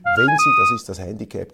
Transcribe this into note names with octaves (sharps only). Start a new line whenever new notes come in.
F5
F6
G#5
D#6